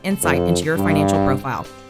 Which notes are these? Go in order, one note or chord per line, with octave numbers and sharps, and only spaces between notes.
F2
G2